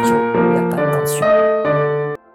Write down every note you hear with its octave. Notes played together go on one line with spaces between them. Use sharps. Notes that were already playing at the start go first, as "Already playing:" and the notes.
Already playing: A#2 A#4
F3 A#3
D3 D5
A3 D#5
D3 D5